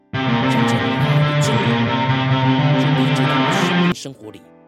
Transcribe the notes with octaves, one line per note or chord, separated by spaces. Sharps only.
C3
A#2
C3
A#2
C3
D3
D3
C3
A#2
C3
A#2
C3
C3
C3
C3
D3
C3
D3
C3
D3
C3
D3
C3
G3
F3